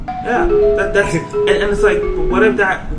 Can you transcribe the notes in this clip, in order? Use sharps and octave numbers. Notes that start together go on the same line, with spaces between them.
F#5
F4
G#4
E5
B5
G#4
G#4
F#4
B3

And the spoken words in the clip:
yeah, that that's and, and it's like, but what if that?